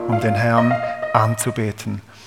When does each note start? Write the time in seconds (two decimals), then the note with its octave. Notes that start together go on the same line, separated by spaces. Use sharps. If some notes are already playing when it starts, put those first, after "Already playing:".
Already playing: A#2 F3 D#4
0.12 F5
0.58 D#5
0.71 F5
0.83 D#5
1.02 D#5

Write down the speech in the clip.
um den Herrn anzubeten.